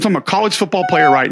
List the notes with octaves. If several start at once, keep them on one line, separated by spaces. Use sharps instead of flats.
F#5